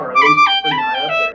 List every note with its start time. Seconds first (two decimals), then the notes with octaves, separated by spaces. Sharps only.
0.14 D6
0.21 B5
0.25 D6
0.36 D6
0.46 G5
0.63 G5
0.71 B5
0.78 A5
0.94 G5
1.09 E5